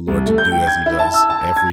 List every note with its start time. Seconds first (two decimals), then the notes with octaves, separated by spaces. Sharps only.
0.08 C2
0.26 A3
0.38 G6
0.52 G5
0.67 G#6
0.86 E4
0.99 A5
1.14 E6
1.30 A5
1.56 G#6